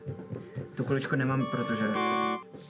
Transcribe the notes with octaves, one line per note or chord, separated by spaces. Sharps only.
D5 C#6
A2 F#4 C6 D6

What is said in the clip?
Tu kuličku nemám, protože